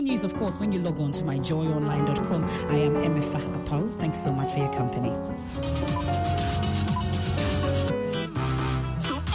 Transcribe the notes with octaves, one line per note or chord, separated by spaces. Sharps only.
F#3 D4 D5
F2 C#4 C#5
D3 B3 B4
F#1
F#3
F2
D3 A3 A4
G#3 G#4
F#1
G#3 G#4
F#3 A3 A4
F2 A3 A4
B4
D3 A3 A4
F#1 D4 D5
F#3
F2
G#3
F2 F4 F5
F2 F#4 F#5
F#4 F#5
C#3
G#4 G#5
G#3 F#4 F#5
F2 C#4 C#5
F2 B3 B4
C#3 C#4 C#5
F3 D4 D5
G#1 F4 F5
G#3
G#2
F3
G#1
G#3 D4 D5
G#2 C#4 C#5
G#3 B3 B4